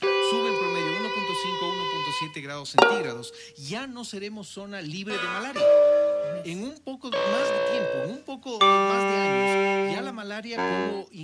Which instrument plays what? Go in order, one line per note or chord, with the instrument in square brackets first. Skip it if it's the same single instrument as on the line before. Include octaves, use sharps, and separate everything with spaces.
[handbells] G4 C5 [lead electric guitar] B4
[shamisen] A#4 A#5
[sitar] A2 B3
G#2 D5
[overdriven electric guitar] B4 C#5
[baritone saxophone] G3 [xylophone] D6
[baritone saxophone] F#2